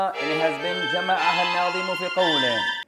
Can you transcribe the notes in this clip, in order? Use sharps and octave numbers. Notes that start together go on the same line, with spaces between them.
G#4 A#4 D5 E5
A4 G6
G#5 A5 B5 C6 D#6 E6
C6 F6
A#5 B5 G6 A6